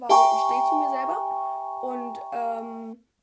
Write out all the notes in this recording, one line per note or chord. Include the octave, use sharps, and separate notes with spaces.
G4 E5 G5 G#5 A#5 C#6